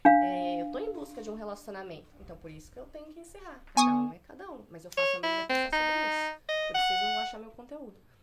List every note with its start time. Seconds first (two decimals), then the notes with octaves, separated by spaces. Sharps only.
0.05 D4 F5
3.77 B3 G#5 C#6 D#6
4.98 C#5
5.23 E4
5.49 C4
5.73 D#4
6.49 D#5
6.74 F#5